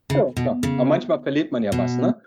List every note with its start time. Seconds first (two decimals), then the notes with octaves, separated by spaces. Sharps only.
0.10 C#3
0.37 B2
0.63 C#3
1.72 B2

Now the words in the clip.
Ja, klar. Aber manchmal verliert man ja was, ne?